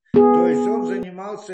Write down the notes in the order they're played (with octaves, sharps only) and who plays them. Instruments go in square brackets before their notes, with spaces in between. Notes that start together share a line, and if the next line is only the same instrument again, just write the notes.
[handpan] B3 G#4